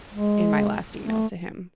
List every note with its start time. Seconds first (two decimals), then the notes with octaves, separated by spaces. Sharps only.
0.12 G#3
1.01 A3